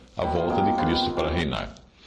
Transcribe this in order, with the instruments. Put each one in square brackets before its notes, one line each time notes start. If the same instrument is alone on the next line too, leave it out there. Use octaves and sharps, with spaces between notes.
[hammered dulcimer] B2 D#3 B4
F4
F#2 G#3 A#3 G5
B3 C4 F4 B4
D#3
E3 F5 D6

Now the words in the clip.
a volta de Cristo para reinar.